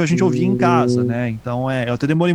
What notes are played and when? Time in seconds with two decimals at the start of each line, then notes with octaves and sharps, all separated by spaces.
0.12 B2
0.59 B2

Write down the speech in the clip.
a gente ouvia em casa, né? Então, é, eu até demorei